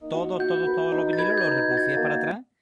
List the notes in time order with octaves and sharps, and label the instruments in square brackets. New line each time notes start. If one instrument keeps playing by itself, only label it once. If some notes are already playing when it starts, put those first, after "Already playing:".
Already playing: [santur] A#3 D#4
F#4
[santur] F#4 [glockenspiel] G6
[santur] B4
D#4
[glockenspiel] A6
[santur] B4 [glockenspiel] G#6
[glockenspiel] G6
[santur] D#4
[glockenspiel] G#6
[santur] F#4
[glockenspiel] A6
[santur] A#3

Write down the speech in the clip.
Todos, todos, todos los vinilos los reproducías para atrás